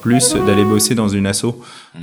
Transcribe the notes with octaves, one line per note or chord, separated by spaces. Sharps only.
F5
B4
D#4
F#4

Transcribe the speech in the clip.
plus, d'aller bosser dans une asso mmh.